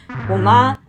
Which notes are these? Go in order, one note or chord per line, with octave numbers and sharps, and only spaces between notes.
B3
C3
A#3
G#2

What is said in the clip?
我妈。